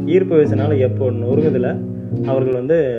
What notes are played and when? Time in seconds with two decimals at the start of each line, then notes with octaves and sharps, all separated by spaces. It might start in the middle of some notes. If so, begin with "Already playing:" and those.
Already playing: A#2 F#3 C#4 F4 G#4
0.45 G#2 D#3 A#3
1.28 A#2 F#3 B3 F#4
2.11 B2 A#3 C#4 F4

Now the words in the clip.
ஈர்ப்பு வயசுனால எப்போ நொறுங்குதில் அவர்கள் வந்து